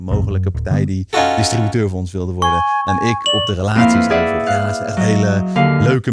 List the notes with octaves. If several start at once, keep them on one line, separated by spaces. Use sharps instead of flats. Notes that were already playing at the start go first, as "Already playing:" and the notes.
B1 F2 A2 C3
F#2
D1
D3 G3 B3
C#4 D#4 F4 F#4 A4
G#5 C#6
G#5
D5 F#7
F2 A#3 E4 F5
B4
G#4 D5 E5 F#5
F5 F#6
F#3 D#5
D#2 D3 F5